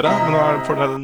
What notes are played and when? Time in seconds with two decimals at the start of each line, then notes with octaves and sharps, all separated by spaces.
0.05 C3 E4 D#5 A#5 B6